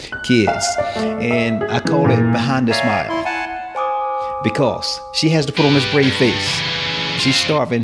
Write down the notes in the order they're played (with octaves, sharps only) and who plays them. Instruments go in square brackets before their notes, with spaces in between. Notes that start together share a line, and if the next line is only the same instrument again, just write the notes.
[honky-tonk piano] F#6
F5
D5
A3
E5
G#4
E3
A#2
[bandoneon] C#5 D5 E5 F5 G#5 A#5
E4 C6
F#5 G#5 A5
[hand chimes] C5 G#5 D6 D#6
[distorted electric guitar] G4 B4
G2
C#3 E3
C4 F4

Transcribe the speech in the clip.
kids. And I call it behind the smile because she has to put on this brave face. She's starving.